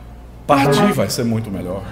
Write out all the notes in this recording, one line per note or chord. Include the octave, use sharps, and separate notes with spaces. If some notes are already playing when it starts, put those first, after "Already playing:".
C#4
D3 B3 G#4
G#3